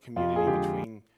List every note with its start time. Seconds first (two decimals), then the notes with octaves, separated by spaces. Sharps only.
0.16 F2 F4
0.36 G#4
0.46 D3 G#3 G4